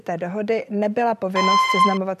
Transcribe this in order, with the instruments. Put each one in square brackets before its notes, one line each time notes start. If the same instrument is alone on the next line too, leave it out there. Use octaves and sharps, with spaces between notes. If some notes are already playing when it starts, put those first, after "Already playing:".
[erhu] C6